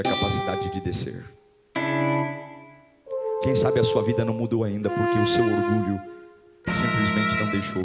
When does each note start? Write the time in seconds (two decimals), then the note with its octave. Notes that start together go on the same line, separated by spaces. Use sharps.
0.05 G4
1.76 C#3 D4 E4
3.08 A4 C5
4.88 F4
6.67 F3 G#3 A#4 E5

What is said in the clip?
a capacidade de descer. Quem sabe a sua vida não mudou ainda porque o seu orgulho simplesmente não deixou